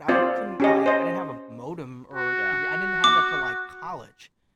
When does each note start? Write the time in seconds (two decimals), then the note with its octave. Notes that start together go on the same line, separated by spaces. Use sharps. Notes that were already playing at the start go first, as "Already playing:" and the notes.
0.08 C4 F4 C5 D5
0.60 C#4 G4 D#5
0.86 C5 D#5
2.14 F#4
3.04 D6